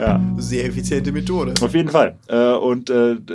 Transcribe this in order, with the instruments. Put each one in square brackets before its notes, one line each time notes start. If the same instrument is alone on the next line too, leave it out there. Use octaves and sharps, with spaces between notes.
[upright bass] A#1 F#3